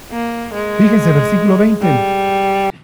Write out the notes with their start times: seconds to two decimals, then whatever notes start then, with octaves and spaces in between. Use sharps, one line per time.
0.12 A#3
0.53 G#3
1.82 G3